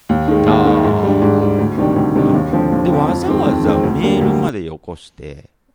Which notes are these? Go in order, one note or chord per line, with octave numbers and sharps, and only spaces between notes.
D#2
D#3 G#3
D#2
D#3 G#3
G#2
G3 D4
G#2
G3 D4
D2
C3 D#3 G3 D4
D2
C3 D#3 G3 D4
D#2
D3 F3 C4
D#2
D3 F3 C4
F2
D#3 G#3 C4
F2
D#3 G#3 C4
D2
D3 G3 A#3
D2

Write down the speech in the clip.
ああ、なるほど。うん。で、わざわざメールまでよこして、